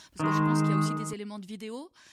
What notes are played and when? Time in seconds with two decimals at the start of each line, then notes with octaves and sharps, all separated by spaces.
0.20 D#3 G#3